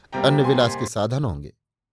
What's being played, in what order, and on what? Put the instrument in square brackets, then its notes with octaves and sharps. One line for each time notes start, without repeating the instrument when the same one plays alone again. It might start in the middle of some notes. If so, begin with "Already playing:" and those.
[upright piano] C3 G3 A#3 G5 A#5
G#5 C6
G#5 C6